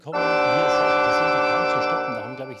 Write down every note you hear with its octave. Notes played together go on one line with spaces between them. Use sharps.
D#2 D4 C5 F#5 D6 E6